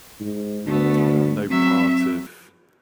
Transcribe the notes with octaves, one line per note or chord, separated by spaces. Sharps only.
G#2
D2 A3 B3
F#3 C4 E5